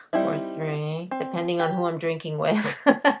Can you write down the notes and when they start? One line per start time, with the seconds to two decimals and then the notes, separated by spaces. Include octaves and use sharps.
0.13 G3 C4 D#4 E4 E5
1.11 C4
1.60 G4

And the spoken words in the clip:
or three, depending on who I'm drinking with.